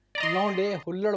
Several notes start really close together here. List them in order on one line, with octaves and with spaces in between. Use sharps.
D5 A#5 D#5 C6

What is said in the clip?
لونڈے، ہلڑ